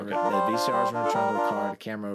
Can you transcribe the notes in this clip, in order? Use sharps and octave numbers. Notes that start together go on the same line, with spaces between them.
D4 F4
A#4
G3 C5
D4 F4
G3
D4 F4
A4
G3 A#4
D4 F4
G3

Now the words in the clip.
were, the VCRs were in the trunk of the car. The camera